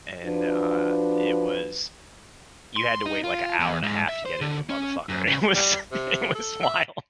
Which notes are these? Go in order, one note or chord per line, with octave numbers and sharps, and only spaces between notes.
F3 D4 F#4 B4
C6
D#4
F4
E2
G#2
E5
C5
D3
C#4
F#2
C#3
G3
C3
A4
E5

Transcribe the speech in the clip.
and uh, it was you had to wait like an hour and a half to get into the motherfucker. It was it was wild.